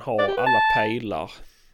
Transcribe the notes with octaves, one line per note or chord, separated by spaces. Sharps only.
D5
G4
B4
A5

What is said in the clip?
har alla pejlar.